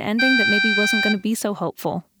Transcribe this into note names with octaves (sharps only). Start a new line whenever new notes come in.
G5 G6